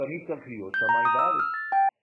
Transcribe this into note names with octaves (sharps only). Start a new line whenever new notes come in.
G6
A#5
D#6
E6
F6
A6
G5